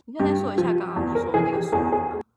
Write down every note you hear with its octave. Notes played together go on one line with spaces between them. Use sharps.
G2 G4
F3
E2
A#4
E3 G#4
G4
E2 G#4
G#4